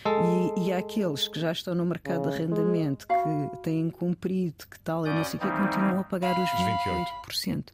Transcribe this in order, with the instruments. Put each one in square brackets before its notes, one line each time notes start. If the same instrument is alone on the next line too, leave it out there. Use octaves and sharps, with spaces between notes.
[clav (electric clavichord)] G#3 A4
[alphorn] C#3
G#3
[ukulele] F#4 F5 B5
[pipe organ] F#2 C#4 D5 D#6 G6
D#3 E3 G3 A#3 C4 D#4
[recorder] F5 [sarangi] B5